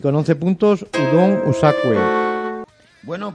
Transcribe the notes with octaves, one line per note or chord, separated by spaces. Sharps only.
D#4 E4 C5
D5
A3 F#4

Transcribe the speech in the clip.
con 11 puntos, Udon Usakwe. Bueno,